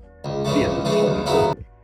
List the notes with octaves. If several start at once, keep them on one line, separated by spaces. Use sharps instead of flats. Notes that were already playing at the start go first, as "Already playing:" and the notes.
C#2
C#3 E3 A3
C#2
C#3 E3 A3
D#2
C#3 F#3 B3 E4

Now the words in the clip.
变通的